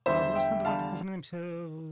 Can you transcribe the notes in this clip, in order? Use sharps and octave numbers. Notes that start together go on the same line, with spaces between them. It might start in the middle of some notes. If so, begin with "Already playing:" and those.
E2 D3 G3 C5 E5
E5 G5
E2 D3 G3 F5 A5